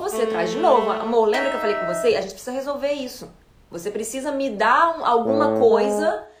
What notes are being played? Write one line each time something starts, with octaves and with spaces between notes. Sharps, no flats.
A3
D#4 E5
A2
G#3